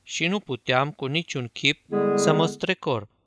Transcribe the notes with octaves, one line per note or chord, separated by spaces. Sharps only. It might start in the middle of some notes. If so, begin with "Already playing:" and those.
D3 G3 G#3 B3 E4 G#4